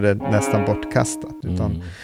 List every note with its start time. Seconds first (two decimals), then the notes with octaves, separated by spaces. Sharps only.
0.20 C#3 C4
0.46 D#4
0.72 D#4